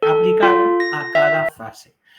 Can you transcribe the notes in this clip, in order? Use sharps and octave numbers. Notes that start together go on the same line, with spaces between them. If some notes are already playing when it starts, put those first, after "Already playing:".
A4
F4
A#6
E5